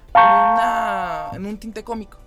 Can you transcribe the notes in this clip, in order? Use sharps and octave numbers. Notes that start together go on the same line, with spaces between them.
F5 A5 A#5 C#6 G6